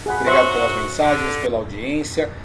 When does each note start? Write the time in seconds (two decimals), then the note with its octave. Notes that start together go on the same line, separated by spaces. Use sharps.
0.06 G#4 F#5 B5
0.27 G#2 F#3 F#4 C5 E5 C#6
1.01 D3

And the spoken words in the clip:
Obrigado pelas mensagens, pela audiência.